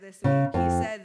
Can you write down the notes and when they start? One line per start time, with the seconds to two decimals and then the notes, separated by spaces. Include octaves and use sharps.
0.24 C#3
0.54 F2